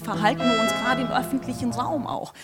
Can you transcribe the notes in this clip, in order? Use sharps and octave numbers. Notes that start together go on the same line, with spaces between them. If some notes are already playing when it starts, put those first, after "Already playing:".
Already playing: E3 G#3
E3
C4 E5
G#3
E3
F3
A#2
A#2
A#3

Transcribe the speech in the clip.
verhalten wir uns gerade im öffentlichen Raum auch.